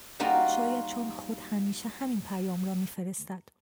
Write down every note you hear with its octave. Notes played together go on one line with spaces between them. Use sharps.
G3 A#3 D#4 F4 F#4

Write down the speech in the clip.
شاید چون خود همیشه همین پیام را میفرستد.